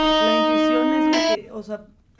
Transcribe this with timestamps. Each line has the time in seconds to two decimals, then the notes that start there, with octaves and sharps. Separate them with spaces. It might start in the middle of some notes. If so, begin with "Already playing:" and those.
Already playing: D#4
1.13 E4